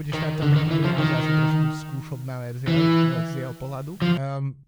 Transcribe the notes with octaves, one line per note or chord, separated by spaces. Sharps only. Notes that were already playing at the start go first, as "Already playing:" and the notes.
D#3
D3
D#3
E3
F3
D#3
E3
F3